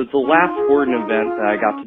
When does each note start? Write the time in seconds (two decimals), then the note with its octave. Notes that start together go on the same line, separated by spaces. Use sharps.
0.23 C#4
0.31 D#4
0.40 F4
0.56 G#4
0.75 F4
0.87 F4
0.92 D#4
1.08 G#4
1.25 F4
1.43 D#4
1.61 C#4